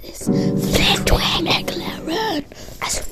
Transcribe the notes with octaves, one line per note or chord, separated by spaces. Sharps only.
B2 D3 D#3 F#3 G3